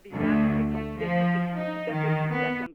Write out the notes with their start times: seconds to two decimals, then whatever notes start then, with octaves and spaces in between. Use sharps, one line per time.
0.13 D2
0.66 A3
0.97 F3
1.55 D#4
1.92 D#3
2.30 B3